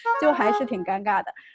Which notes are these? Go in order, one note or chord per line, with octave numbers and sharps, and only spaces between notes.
A#4
C#5
F#5
F4
G#4